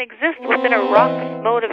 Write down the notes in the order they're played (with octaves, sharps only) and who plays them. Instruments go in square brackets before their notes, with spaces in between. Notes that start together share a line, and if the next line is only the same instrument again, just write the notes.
[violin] B3 C4
[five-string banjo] E3 D#5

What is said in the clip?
exist within a rock's mode of